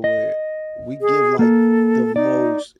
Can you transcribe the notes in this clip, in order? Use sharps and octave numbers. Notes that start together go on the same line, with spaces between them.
D#5
G#4
A#3 A4
D#4 D5